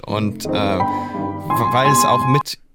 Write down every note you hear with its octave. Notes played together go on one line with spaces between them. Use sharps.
F1
F2 D#3 G#3 C4
G1 G5 B5
G2 D#3
G#1 G#5 C6
G#2 G3 B3 G#5 C6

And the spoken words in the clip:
Und äh, weil es auch mit